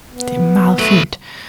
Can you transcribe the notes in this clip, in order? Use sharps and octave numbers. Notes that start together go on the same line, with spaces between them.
B3
F#3 A3 B4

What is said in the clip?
Det er meget fint.